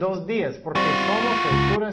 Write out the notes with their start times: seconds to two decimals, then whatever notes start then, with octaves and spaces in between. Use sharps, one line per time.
0.75 G3 C4 F4 F#4
1.51 C#2